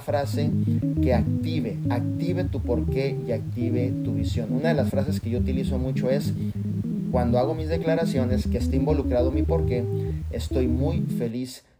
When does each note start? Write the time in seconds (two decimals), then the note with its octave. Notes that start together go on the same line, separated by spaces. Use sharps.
0.09 G#2
0.23 G#2
0.34 B3
0.38 D#3 A#3
0.47 G3
0.53 G#2 G#3
0.67 D#3 A#3
0.82 D#3 C#4
0.97 E2 D#4
1.12 D#3 G#3
1.26 G#2 B3
1.41 G#2
1.55 D#3
1.70 D#3
1.85 G#2 C#4
1.99 D#3
2.14 D#3
2.29 G#2
2.44 D#2
2.58 D#2
2.65 C#4
2.73 E3 D#4
2.88 C#3 G4
3.02 D#3
3.17 D#3
3.31 G#2
3.47 G#2
3.61 G#2 E4
3.70 D#4
3.76 D#3 C#4
3.91 D#3
4.05 G#2
4.20 E2
4.35 D#3
4.49 D#3 B3
4.63 D#3 A#3
4.78 G2 G#3
4.93 G2 G3
5.08 G2 G3
5.23 G2
5.37 D#2 G3
5.53 E3
5.67 D#2
5.81 C#3
5.96 D#3 G#3
6.11 D#3 G#3
6.25 G#2 G3
6.36 G3
6.40 G#2 G#3
6.55 G#2 G3
6.65 G#3
6.69 E3 G3
6.84 E3 A#3
6.92 G#3
6.98 E3 G3
7.06 G#3
7.13 E2 G3
7.28 B2 G#3
7.42 B2 E4
7.58 E2
7.72 E3 G4
7.86 E3 C#4
8.01 E3 G#3
8.16 G2 A#3
8.30 D#2 G#3
8.45 D#2 G3
8.60 D#2 B3
8.75 D#3 C#4
8.89 D#2 C#4
9.04 D#2 C#4
9.19 D#2 E4
9.33 D#2 D#4
9.48 D#3 G4
9.63 G#2
9.78 G#2
9.92 D#3
10.07 D#2
10.21 D#2
10.36 D#2
10.51 D#2 E4
10.66 E2 D#4
10.80 C#3 C#4
10.95 E3 G#3
11.10 G#3